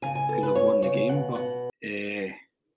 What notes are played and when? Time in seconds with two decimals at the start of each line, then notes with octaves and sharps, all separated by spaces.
0.02 C#3 G#5
0.15 G#5
0.29 B3 A4
0.43 B4
0.55 B3 C#5
0.82 C#3 C#5
1.09 B2 F#5
1.35 B2 F#5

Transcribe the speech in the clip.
could have won the game, but uh,